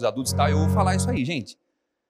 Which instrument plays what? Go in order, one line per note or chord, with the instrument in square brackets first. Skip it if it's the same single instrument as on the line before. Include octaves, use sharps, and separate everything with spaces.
[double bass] F#2 C#3